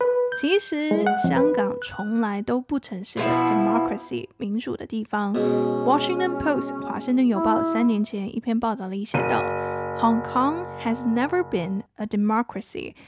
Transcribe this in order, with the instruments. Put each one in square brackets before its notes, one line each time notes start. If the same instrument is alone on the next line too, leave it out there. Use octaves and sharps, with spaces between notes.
[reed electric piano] B4
G6
G#3
F#5
F2
B4
F#6
[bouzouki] B2 F3 E4
[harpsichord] G#2 B2 [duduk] C#4
[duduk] E4
[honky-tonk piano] F#1 D#7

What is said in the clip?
其实，香港从来都不曾是个 democracy 民主的地方。Washington Post 华盛顿邮报三年前一篇报道里写道：“Hong Kong has never been a democracy。